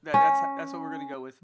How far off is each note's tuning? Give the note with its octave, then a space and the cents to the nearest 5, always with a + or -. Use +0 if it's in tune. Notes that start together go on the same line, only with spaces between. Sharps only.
C#4 -5